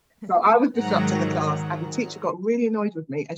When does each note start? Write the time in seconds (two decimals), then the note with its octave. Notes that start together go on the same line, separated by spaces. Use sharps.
0.73 G#2 D#3 F#3 F#5 A#5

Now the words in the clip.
So I was disrupting the class, and the teacher got really annoyed with me and